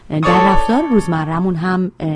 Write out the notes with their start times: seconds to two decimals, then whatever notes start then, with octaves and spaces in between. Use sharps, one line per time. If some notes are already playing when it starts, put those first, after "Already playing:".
0.23 A4 C#5 D5 C#6 D#6